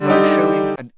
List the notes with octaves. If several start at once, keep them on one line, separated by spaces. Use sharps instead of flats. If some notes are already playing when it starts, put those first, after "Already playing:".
Already playing: D3 G3
D#4 G4